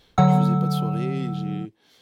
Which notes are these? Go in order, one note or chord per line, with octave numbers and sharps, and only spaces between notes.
D3 F#3 F#5 E6